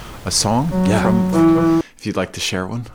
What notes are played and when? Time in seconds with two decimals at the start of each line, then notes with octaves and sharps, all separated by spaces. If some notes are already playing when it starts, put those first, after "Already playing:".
0.71 F#3
1.02 F#3
1.33 E3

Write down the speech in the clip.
a song Yeah. from. If you'd like to share one.